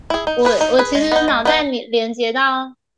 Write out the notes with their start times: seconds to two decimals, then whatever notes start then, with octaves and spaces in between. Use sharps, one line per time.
0.10 E4 G#4
0.27 D#4
0.45 G#4 B4
0.61 D#4
0.79 G#4 B4
0.95 G#3
1.12 B3 D#4
1.28 G#3
1.45 B3 D#4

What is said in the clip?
我我其实脑袋连连接到